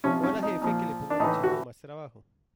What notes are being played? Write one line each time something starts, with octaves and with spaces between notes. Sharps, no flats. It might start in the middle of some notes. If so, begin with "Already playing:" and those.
C3 F3 C#4
C#4
D#4
A#2 F3
D4
A2 E3 D#4
F#4